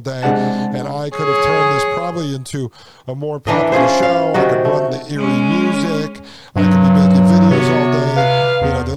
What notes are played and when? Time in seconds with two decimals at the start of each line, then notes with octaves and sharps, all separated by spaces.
0.22 C3 G#3 D4 F#5 A5 A6
1.15 G#4 C#5
3.47 E3 D4 A#4 D#5
3.72 C#4 F4 G#4 C5
4.03 F5
4.34 C3 D#3 D#4 F#4
4.65 A3
5.16 G#3 C#4
6.56 G2 F#3
7.50 C3 B3 F#4 C#5
8.16 B4 F5
8.62 E2